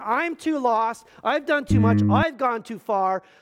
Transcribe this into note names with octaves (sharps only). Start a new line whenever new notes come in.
G#2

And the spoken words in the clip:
I'm too lost, I've done too much, I've gone too far,